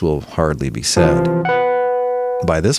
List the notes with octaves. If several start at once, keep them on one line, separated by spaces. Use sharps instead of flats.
C3 E3 F3
B4 F#5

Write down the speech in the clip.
will hardly be said. By this